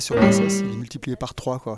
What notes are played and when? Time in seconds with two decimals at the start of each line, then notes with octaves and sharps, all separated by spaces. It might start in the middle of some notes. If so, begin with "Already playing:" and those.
0.12 A#3
0.17 A2
0.22 G3